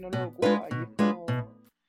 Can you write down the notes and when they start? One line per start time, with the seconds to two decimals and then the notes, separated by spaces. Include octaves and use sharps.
0.13 B2
0.42 G#3 D4 F4 B4
0.71 B2
0.99 G#3 D4 F4 B4
1.28 B2